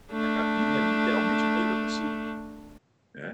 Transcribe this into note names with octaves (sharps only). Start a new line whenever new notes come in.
A3 D4